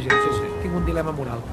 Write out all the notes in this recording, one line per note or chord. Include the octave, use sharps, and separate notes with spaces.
G#4 D#6 A#6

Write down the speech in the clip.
gent. Sí, sí. Tinc un dilema moral.